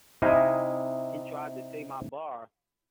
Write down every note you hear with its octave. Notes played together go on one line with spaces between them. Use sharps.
C3 D#4 E4 D#5 F5 G#5